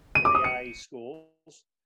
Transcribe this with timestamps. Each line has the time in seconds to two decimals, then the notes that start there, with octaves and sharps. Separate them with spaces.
0.15 D#7
0.25 D6
0.35 D#6
0.44 C#7